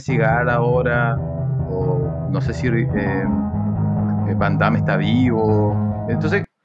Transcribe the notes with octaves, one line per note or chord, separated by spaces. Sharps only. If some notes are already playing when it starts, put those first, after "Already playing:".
C3 D#3
E2
C3
E2
C3
E2
C3
E2
C3 D#3
E2
C3
E2
D#3
C3 E3
E2
A3 C#4
C3
G#3 C4
E2
G#2 E3 G#3
G#3
G#2 D#3 F#3
F#3
G#2 E3 G#3
G#2 F#3 A3
G#2 D#3 F#3
G#2
G#2
G#2
F#3
G#2 E3
G#2
G#2
G#2
G#2 D#3
E3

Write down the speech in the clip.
Seagal ahora, o no sé si eh, Van Damme está vivo. Entonces,